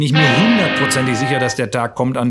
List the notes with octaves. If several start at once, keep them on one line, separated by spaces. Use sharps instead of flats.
C4 D#4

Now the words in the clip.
ich mir hundertprozentig sicher, dass der Tag kommt, an